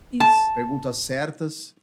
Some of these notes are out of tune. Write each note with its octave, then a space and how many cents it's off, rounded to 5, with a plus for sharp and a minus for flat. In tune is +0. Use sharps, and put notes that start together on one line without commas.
A5 -5